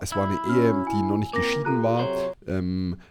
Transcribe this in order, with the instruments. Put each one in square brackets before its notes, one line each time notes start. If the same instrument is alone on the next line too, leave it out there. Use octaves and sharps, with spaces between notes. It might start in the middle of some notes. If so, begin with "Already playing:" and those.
[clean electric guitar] E4
[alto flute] C#4 [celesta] F#4 F6
[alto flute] E4 [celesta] G#5
[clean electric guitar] A#2 [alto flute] C4 [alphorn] A#4 [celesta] D6 A#6
[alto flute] F4 [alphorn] G4 [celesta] A4 A#5 F#6
[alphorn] C3 [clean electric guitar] F#3 C5 [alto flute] C#5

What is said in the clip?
es war eine Ehe, die noch nicht geschieden war, ähm,